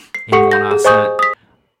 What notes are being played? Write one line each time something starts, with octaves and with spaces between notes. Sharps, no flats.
C7
G4 A4 F#5 C#6 C#7
G6 A#6
G#4
C5 D#5 G#5 C#6 D#6 G6
D#6 B6